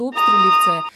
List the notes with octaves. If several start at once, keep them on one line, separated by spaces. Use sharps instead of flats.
A#5 D#6